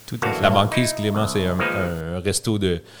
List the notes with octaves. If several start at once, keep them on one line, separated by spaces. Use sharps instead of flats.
F#2 D3 E3 A#3 F#4 A5
D#4 E4
C2
D#3 F3 G#3 A#3 D#4 B4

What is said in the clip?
Tout à fait. La banquise, Clément, c'est un, un resto de,